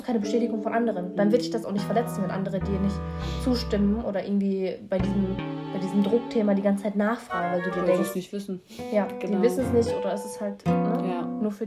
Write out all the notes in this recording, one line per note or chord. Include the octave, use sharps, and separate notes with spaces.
G#3 D4 G#4 A4 E5
E2 F#3 D#5
D#2 D3 B3 D5
C2
B1 F3 C#4 G4 A4
D#3
D#2 A#4 D#5 F#5 C#6 E6
A2 D3 D4 C#5 F5 C6
A#4 C#5
C2 C4 A4 C#5 D6
F4 B4
F4 F#4 A#4 D5
B3
F#2 A#2 D3 C4
B4 G#5 A5
F3 B3 C#4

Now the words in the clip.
du keine Bestätigung von anderen. Dann mhm. wird dich das auch nicht verletzen, wenn andere dir nicht zustimmen oder irgendwie bei diesem, bei diesem Druckthema die ganze Zeit nachfragen, weil du dir weil denkst. es nicht wissen. Ja, genau. die wissen es nicht oder ist es halt ne, ja. nur für